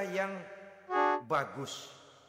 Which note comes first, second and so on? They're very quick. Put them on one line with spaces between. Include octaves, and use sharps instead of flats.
F#4 G#4 D4